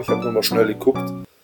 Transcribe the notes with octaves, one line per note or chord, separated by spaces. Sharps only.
A#2 F#3 B3 D4 D6
E6
A#2 F#3 B3 D4
B2 F#3 C#4 D6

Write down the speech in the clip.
Ich habe nochmal schnell geguckt.